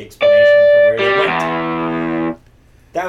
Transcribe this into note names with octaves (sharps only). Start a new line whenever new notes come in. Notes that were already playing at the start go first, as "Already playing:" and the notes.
D5
G3
E2